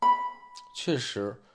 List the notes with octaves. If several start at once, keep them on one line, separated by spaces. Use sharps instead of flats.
B5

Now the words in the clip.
确实，